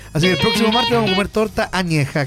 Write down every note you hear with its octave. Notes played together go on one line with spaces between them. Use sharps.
C#5
A#4
G#3
A#4
C#3
F#4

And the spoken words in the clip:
Así que el próximo martes vamos a comer torta añeja.